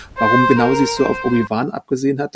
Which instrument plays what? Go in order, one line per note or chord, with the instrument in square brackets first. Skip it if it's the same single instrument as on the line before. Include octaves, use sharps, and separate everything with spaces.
[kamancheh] C5
A#4
C5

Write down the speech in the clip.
warum genau sie es so auf Obi-Wan abgesehen hat.